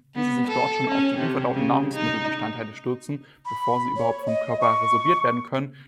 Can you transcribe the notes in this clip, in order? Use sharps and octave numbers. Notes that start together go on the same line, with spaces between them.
B3
A4
C#4
C3
C#3
D#4
B5
C#5
D#5
C#6